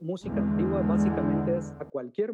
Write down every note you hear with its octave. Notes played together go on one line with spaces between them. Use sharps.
E2 D3 G#3